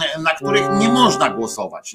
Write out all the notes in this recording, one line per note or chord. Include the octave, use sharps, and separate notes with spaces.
C#3 G4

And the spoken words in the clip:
na których nie można głosować.